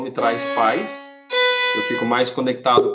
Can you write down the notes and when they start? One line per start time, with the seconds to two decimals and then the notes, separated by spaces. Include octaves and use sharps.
0.20 C#4
1.31 B4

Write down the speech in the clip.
me traz paz. Eu fico mais conectado